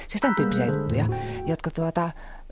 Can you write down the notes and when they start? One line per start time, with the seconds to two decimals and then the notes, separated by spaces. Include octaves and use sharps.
0.22 A#5 B5 E6 F#6 G6 B6
0.37 G3 G#3 A#3 B3 G#4
0.68 D3 G#3 G#4 A4 C5
0.87 E2 A2
1.09 F#4 G5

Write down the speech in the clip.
Siis tämän tyyppisiä juttuja, jotka tuota,